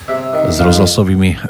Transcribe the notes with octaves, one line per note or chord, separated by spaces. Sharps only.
C3 E5
D#3
F2 F5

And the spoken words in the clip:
s rozhlasovými